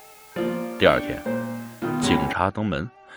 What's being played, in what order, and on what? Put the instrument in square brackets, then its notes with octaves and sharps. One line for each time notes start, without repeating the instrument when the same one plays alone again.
[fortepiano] F3 A#3 [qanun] F4 D5
[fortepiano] D4 [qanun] G5 C#6
[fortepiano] A#2 C5
[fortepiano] B2 D#3 [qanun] F4
[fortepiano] C#2 C#4 B5 [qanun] G#3 G4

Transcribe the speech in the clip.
第二天，警察登门，